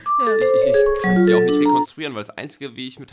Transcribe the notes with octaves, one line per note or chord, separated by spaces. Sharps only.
D6
A4
C5
C#5
G#4
C#6
F#3
F4
A4
D4
A#5